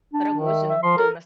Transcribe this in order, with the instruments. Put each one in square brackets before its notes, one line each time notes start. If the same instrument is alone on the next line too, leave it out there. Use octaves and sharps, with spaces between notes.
[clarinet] D4
[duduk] D#3
[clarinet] E5
E5
[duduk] F3 [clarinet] C6
[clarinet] A4 [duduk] A#4